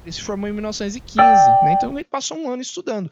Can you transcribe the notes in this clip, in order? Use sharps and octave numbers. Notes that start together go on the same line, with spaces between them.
D5 G5 E6